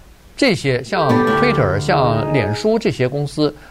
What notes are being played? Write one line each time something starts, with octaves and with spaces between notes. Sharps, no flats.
G4 A4
B3 D4
D2
D#4 G#4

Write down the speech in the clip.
这些像 Twitter、像脸书这些公司，